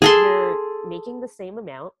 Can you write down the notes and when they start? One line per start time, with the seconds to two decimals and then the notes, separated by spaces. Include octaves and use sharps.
0.02 G#4 A4 C6